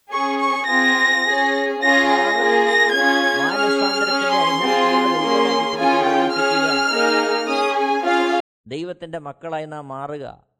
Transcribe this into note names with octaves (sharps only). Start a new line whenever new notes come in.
C#4 G#4 C#6
C#6
C4 F4 G#4 A#6
C#4 G#4
C#4 F4 G#4 A#6
A#6
A#3 F4 G#4
A#6
C#4 F4 G#4 G#6
C#4 G#4 F6
F6
C#4 G#4
C6
C4 F4 G#4
C6
A#3 C#4 G#4
C#4 F4 G#4 G#5
G5
C#4 G#4 F6
A#3 D#4 G#4
C#4 G#4 D#6
G#5
C#4 F4 G#4 F5